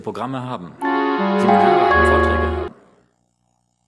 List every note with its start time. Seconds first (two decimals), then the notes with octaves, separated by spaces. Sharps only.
0.82 C#4 F4 F#4 G#4 A5 A6
1.19 G3
1.48 F5 G5 G#5
1.90 D#2 D5 C#6 G#6